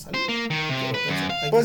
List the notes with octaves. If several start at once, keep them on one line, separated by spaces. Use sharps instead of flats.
C5
A#3
D#3
C3
B4
F#2
F5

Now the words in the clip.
salir. Quiero pensar. Hay Puede